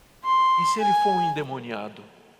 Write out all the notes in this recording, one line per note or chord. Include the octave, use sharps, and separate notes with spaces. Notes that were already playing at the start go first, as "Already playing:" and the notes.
C6
G#5